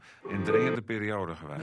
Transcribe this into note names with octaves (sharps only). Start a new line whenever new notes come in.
D3 F3 C4 D#4 G4
A4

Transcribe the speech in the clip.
indringende periode geweest.